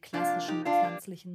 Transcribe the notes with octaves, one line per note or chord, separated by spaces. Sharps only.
C3 F3 A#3 D4 F4
D#4 G4
D4 F4
G3 A#3